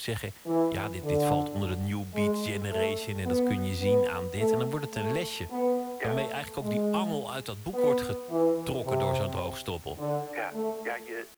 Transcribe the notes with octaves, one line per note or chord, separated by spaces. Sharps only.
E3
D3
G#3
A3
B3
B3
A3
A3
B3
A3
G#3
B3
E3
C3
D3
A3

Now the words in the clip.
zeggen, ja, dit, dit valt onder de New Beat Generation... en dat kun je zien aan dit. En dan wordt het een lesje. Waarmee eigenlijk ook die angel uit dat boek wordt getrokken door zo'n droogstoppel. Ja, ja je,